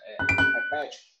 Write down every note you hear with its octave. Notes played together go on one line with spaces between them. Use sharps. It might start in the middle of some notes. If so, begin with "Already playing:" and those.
F#6
D7
F#6